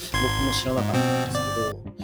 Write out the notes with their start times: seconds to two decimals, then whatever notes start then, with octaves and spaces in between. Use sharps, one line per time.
0.13 G#1 C6 G#6
0.78 G#2
0.94 B2 C4
1.35 D5